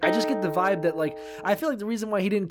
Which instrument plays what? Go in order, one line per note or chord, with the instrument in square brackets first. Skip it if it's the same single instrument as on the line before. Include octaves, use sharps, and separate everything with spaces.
[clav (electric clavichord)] D#4 [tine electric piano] A4 D#5 G5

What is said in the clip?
I just get the vibe that like I feel like the reason why he didn't